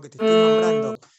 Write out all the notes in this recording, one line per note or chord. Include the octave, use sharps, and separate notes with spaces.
A3